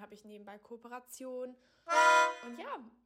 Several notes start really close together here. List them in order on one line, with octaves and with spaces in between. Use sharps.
F4 D#4 B4